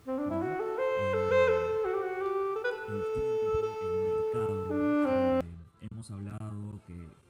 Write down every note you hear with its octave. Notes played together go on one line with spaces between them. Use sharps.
C4
D4
E4
F#4
A4
C5
A4
C5
A4
F#4
G4
F#4
G4
A4
B4
A4
A4
A4
D4
C4